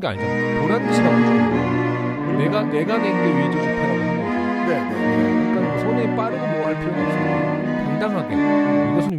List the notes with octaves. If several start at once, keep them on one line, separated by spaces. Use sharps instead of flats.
B2 G#3 D#4 A#4
B2 A#3 D4 G#4
B2 F#3 D4 F4
D3 G#3 B3
F3 B3 D4 F#4 A#4
F3 A#3 D#4 A#4
G#3 B3 F4 G#4
F#3 A#3 D#4 A#4
B2 F#3 D4
D#3 G#3 D#4
D#3 F#3 B3 D4 F4
G#3 B3 D#4
D3 G#3 D4 F#4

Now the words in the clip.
게 아니잖아. 보란 듯이 바꿔주는 거잖아. 그런가요? 내가 내가 낸게 위조 지폐라고 하면서. 네, 네, 네. 어, 그러니까는 음. 뭐 손이 빠르고 뭐할 필요는 없습니다. 음. 당당하게 음. 이것은